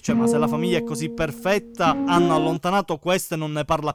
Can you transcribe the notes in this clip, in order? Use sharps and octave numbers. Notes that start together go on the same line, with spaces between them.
A#3
C#4
F4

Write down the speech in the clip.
Cioè, ma se la famiglia è così perfetta, hanno allontanato questo e non ne parla